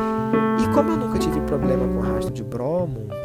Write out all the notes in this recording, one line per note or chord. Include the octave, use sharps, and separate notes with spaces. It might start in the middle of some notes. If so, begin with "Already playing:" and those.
Already playing: A3
A3
A3
F#4
F#3
F#3